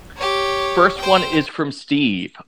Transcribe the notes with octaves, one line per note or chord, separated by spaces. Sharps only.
G4 C#5
C5 G5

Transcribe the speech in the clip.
First one is from Steve.